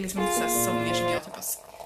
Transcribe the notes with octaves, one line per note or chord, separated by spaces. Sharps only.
F4 G#4
A#3
A#2
A#2
C5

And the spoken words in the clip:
liksom inte så sånger som jag typ har